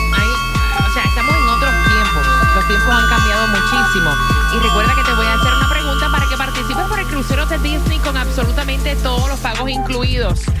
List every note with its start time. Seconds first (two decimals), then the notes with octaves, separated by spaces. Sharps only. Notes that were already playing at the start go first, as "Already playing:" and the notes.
Already playing: C#6 C#7
0.13 F6
0.35 C#6
0.55 C#6
0.78 F6
0.99 C#6
1.20 D6 C7
1.42 D6
1.63 G6
1.84 G6
2.06 D6
2.28 D6
2.49 D6
2.70 G6
2.91 F#6 F#7
3.12 C#6
3.35 C#6
3.55 F#6
3.77 F#6
3.99 F#6
4.20 C#6
4.41 F#6
4.62 D6 G7
4.84 D6
5.05 F6
5.26 F6
5.39 G7
5.48 F6 F#7